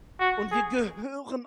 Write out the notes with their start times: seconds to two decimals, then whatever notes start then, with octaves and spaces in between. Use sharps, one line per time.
0.20 F#4
0.51 G#4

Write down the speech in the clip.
Und wir gehören